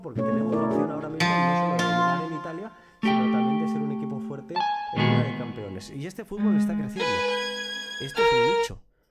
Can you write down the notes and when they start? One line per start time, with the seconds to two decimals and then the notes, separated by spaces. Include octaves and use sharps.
0.16 B2 A3 C#4 C#5
0.32 A3 C#4
0.52 E4 A#4 D5
0.71 D4 F#4 G#4
1.20 F3
1.79 F4
3.03 A3 G4 G5
4.56 G#5 A5
4.96 A#2 D#3 G#3 B3 F#4 G#4
6.36 G#3
6.96 B4 G#5
7.31 G#6
8.16 A#4 F6